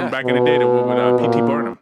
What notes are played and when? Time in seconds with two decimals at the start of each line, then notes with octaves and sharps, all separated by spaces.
0.23 B2
0.86 B2
1.19 A#2